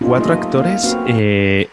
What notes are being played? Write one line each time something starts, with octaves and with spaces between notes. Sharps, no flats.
B3 C#4 D#4 F4 G4
F#3 A3 A#3 D#4 D#5 E5
A#3 F5
A#3 C4 C#4 F#4 B4 F5